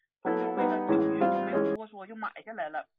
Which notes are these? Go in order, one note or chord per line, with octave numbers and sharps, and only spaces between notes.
F#3 B3 E4 A4
G3 B3 D#4
A2 E3 G#3 C#4
G3 C4 F4
E3 G#3 C#4